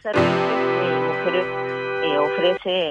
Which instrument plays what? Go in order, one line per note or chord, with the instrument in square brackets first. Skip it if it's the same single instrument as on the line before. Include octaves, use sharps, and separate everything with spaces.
[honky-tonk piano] C3 F3 D4 [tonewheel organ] G4 B4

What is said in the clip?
servicios que mujeres eh, ofrece